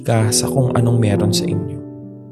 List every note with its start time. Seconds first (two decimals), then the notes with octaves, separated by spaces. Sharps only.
0.14 E2
1.10 A2 F3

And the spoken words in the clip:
ka sa kung anong meron sa inyo.